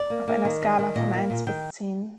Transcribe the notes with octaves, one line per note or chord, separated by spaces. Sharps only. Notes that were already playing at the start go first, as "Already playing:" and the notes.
Already playing: D5
A#3
A#3
D#3
G3
D#3
A#2 D#5
A#3
A#2
D#3 G5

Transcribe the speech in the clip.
Auf einer Skala von 1 bis 10.